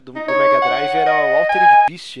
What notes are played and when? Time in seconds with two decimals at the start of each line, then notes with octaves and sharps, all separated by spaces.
0.15 D#4
0.28 C#5
0.62 F#5
1.06 D#5
1.49 G#5